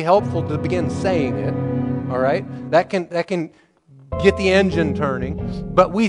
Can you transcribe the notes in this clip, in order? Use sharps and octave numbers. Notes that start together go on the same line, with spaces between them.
F1 G2 C#3 B3
E2 A3 C5 E5 C6
F#3 F#4
F2 G#2 E3 F#3 G#4
E2
D1 G#1 A#3